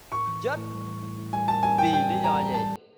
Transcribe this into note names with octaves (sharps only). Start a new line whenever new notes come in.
A2 C#6
E3
A2
A2
G3
E3
A2
A2
G3 G#5
G3 A5
G3 G#5
A2 G5
G3 G5
E3
G3 A#5
A2
A5